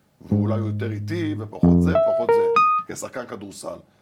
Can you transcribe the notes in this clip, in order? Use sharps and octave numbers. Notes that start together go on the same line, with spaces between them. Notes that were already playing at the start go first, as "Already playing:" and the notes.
G#2
F2
E5
A#4
D#6